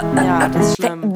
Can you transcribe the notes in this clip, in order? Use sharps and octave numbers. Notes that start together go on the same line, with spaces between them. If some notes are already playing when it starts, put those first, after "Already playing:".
Already playing: E3 G#3
C3
E3 G#3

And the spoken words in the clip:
ja, das ist schlimm.